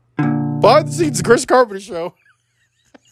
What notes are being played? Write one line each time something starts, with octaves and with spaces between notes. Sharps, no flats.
A#2 D3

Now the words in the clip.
Behind the scenes Chris Carpenter show.